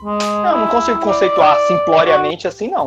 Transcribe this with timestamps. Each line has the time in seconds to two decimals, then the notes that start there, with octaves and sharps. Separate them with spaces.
0.05 G#3
0.52 E4
1.09 D5
2.05 F#4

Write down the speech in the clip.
Não, não consigo conceituar simploriamente assim, não.